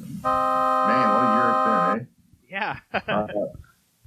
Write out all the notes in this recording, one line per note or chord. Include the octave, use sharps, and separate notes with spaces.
C4 D#5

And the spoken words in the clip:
Man, what a year it's been, eh? Yeah. uh,